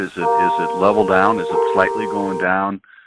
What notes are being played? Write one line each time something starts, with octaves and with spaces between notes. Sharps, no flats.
A#3 G4 A5
G4 A4 A#4 C6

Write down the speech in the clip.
Is it is it level down? Is it slightly going down?